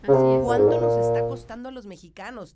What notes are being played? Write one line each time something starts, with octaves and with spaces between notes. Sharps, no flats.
C#3
C3
A#2
G#2
A#2
A#2